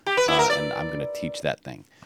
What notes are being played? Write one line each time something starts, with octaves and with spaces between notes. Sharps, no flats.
G4
B4
E4
A#4
D5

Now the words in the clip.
Uh, and I'm going to teach that thing.